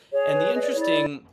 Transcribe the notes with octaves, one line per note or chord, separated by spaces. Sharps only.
G#4 C#5
B4
G#4 D#5
D5
C#5
E4 D5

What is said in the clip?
And the interesting,